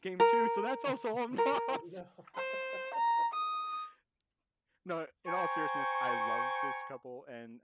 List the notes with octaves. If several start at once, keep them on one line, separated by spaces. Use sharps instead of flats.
A#4
A#4
C5
A#5
D#6
C5 G5 G#5 A#5 C#6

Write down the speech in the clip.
game too, so that's also a loss. No. In all seriousness, I love this couple, and